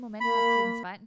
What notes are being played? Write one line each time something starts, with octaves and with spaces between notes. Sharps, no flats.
A#3 B5